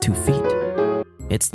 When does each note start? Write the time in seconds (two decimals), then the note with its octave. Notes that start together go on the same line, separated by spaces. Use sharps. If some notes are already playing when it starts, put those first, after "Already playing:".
Already playing: F#4
0.10 A2
0.27 F#3 G#4
0.44 F#3 B4
0.61 F#3
0.78 A2 G#4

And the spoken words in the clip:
two feet. It's